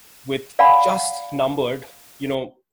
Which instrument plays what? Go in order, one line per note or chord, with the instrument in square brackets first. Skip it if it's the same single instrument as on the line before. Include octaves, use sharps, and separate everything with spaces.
[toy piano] D5 F5 F#5 G#5 B5